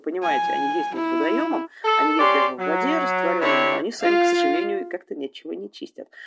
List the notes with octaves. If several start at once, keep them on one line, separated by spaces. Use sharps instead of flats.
G#5
E4
A4
C#4 G4 D5 C6
F#3
D3 C4 E4 G4 C#5
F4 F5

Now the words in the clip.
понимаете, они есть над водоемом, они есть даже в воде растворенные, но они сами, к сожалению, как-то ничего не чистят.